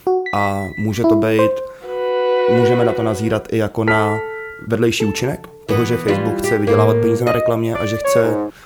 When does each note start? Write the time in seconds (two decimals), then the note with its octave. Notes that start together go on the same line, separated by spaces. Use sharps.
0.07 F#4
0.26 B6
1.04 E4
1.39 C5
1.87 F#4 B4
3.87 A4 F6 B6
5.00 A4
5.69 E3 B3
6.08 E3 G3 F4
6.44 G4
6.67 A2 A#3
7.27 D#5
7.74 D5
8.05 C#5
8.23 G#2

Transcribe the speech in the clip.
A může to být, můžeme na to nazírat i jako na vedlejší účinek toho, že Facebook chce vydělávat peníze na reklamě a že chce